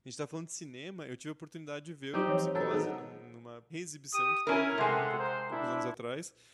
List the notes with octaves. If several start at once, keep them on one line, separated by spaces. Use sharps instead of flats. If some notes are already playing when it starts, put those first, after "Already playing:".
F#3 C4 D#4 G4
E3 F3 C#5
F#3 D#4 A4
D#3 B3 G#4
G4 D#6
C#4 E4 A#4
C3 G#3 A4 F#5
A#4 C5
D4 E4